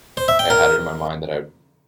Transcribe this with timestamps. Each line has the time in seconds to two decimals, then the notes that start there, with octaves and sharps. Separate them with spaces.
0.17 C5
0.28 E5
0.39 G5
0.50 A#4